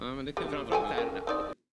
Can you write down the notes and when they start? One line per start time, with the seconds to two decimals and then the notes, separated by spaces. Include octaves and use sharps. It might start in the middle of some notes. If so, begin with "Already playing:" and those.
0.37 G3 A3
0.72 A4 G5 G#5
0.98 C#4 A#4
1.27 C4 D#4 D5